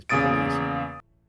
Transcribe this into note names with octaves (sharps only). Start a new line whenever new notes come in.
E2 C#3 A#3 D#6 A6 D7